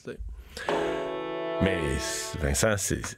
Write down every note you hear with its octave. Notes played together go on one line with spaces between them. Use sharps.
C#3 E3 A3 F#4 C#5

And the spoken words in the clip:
tu sais. Mais Vincent, c'est,